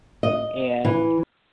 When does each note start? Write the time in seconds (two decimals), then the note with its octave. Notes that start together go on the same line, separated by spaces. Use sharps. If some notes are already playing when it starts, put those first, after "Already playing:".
0.23 D#5
0.85 E3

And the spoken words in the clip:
And